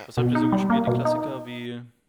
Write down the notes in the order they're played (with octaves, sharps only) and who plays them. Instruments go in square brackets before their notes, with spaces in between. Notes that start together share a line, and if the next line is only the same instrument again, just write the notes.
[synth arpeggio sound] B2
D#4
G3
A#3
B2
D#4